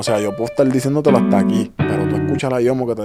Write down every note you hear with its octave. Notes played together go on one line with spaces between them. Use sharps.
D5
F#3 G3 A3 B3
F#2 D3 B3 D4 D#4 F#4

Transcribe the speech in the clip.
O sea, yo puedo estar diciéndotelo hasta aquí, pero tú escuchas a Yomo que te